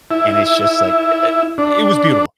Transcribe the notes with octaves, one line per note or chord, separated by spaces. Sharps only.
E4
D4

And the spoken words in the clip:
and it's just like it, it was beautiful.